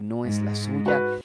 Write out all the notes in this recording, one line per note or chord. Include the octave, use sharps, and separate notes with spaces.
G#2
F#4 B4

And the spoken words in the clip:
no es la suya,